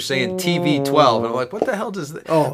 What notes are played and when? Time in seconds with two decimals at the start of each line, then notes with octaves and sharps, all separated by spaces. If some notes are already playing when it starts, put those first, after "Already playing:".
0.11 F#3
0.43 F3
0.74 C#3
1.06 A#2